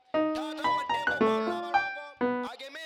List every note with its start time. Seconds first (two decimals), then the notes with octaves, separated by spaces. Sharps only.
0.14 D#4
0.64 B5
0.89 A#5
1.07 F#6
1.21 A3
1.47 F4
1.74 G5
2.21 B3